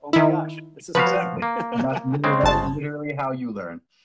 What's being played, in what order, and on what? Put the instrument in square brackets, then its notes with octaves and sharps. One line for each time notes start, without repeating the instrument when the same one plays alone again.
[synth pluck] D#3 E4
[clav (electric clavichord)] F3 F#4 F5 [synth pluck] B4
[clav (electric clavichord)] A#3
C#3 G#3 C4
[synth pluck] G1 A5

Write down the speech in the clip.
Oh my gosh, this is crazy. Exactly. that's, literally, that's literally how you learn.